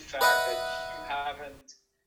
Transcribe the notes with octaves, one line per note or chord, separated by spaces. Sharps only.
B4 D#5 E5 F#5 B5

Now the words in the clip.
fact that you haven't